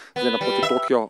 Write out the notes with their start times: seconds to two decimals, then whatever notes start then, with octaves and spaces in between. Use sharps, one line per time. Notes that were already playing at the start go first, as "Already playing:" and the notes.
0.16 B3
0.41 G3
0.63 E5